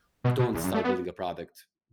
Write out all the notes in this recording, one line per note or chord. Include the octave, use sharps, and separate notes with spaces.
B2
B2
E2
F#2
A3
B3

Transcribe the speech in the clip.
don't start building a product.